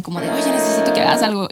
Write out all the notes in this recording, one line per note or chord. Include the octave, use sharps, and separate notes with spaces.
F3 A3 A#3 C#4 D#4